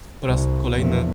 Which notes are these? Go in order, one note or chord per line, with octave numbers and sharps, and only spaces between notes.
C2
A#1 E2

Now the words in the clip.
po raz kolejny,